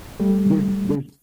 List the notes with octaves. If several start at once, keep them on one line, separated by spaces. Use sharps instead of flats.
G3 A3